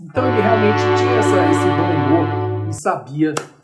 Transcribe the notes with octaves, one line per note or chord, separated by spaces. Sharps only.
G#2 D3 D4 F#4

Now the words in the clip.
Então ele realmente tinha essa, esse bom humor e sabia